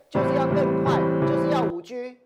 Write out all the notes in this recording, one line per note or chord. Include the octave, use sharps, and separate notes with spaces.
A2 E3 G3 C4
A2 E3 G3 C4
A2 E3 G3 C4
A2 E3 G3 C4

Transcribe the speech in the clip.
就是要更快，就是要五 G。